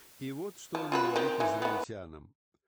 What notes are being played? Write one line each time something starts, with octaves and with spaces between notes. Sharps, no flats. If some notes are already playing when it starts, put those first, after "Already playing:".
F3
F4 F#4 B4
D#3 C4
E3
D#3 B3